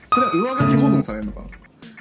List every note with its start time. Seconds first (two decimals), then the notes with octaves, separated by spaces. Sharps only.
0.12 D#6
0.60 C#3 A3